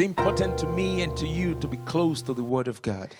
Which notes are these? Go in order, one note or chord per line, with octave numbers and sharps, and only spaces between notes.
D2 B2 F4 A#4 E5 G5 A#5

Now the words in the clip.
important to me and to you to be close to the word of God.